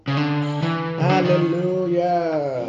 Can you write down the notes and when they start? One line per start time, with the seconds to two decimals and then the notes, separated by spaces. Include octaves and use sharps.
0.08 C#3
0.17 D3
0.62 E3
1.00 C#3
1.10 D3
1.25 D#3